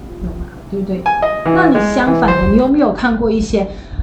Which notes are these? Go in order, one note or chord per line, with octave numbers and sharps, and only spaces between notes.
G#5
D#5
E3
G#3
E3
C5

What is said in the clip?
有吗？对不对？那你相反的，你有没有看过一些？